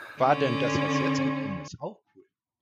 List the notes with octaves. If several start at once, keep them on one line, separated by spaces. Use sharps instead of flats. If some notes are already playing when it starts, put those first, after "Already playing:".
D3 C#4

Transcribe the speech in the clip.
War denn das, was jetzt gekommen ist, auch